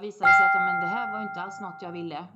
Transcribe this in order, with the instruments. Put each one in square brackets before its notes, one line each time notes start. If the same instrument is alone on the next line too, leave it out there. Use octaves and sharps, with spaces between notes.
[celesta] G5 F6 C7